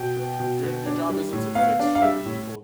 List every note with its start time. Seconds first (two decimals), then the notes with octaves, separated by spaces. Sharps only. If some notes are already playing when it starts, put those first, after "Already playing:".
Already playing: B2 G5
0.17 B3
0.40 B2
0.63 B3
0.86 D4
1.10 G3
1.33 A2
1.55 B3 F5
1.80 D4
1.95 F5
2.02 G3 E5
2.25 A2